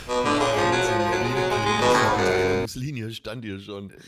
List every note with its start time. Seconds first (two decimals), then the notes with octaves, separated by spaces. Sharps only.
0.09 B2
0.25 D3
0.40 C#3
0.56 F3
0.72 F#3
0.88 F3
0.99 F3
1.12 F#3
1.23 G#3
1.35 F#3
1.51 G#3
1.66 G#3
1.82 B2
1.94 A2
2.06 G#2
2.18 F#2